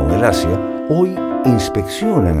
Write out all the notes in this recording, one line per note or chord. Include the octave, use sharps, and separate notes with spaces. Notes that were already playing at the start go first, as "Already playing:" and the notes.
Already playing: C4 E4
D4 F4
C4 E4
C4 E4
D4 F4
E4 G4
F4 A4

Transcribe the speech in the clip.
o en Asia, hoy inspeccionan